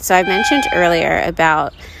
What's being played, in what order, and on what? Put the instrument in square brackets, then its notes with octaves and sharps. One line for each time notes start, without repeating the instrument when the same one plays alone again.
[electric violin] G5 G#5